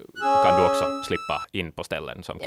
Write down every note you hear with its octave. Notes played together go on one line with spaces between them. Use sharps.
F#6
C#4 G#4 E6
E6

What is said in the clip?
kan du också slippa in på ställen som Ja.